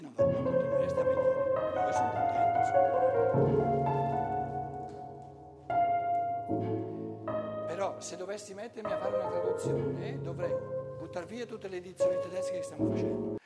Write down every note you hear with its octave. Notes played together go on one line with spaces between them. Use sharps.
F#1 F2 C3 C#5
C5
C#5
C5
C5
C#5
D#5
F#5
A5
F5
F5
F#5
C#5
C5
A#4
D#2 C#3 F#3 A3 A4
F5
A5
F#5
F5
A1 A2 F#3 A3
D#5
D#5
C5
A4
A#4
F2 C#3 F3 A3
C5
C#5
A#1 A2 F#3 A3